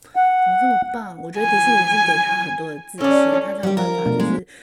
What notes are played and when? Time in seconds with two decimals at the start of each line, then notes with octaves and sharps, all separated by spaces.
0.16 F#5
1.39 G#5
3.01 C#4 A4 D5
3.63 G3 G4
3.77 F3 F4 A#4
4.05 B2 A3 D4
4.19 G#3 C#4